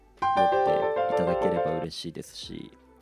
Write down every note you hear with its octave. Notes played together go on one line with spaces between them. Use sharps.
G5 C6
D5 G5
G4 C5
A4 D5
A4 D5
C5 F5
A4 D5
G4 C5
A4 D5
C5 F5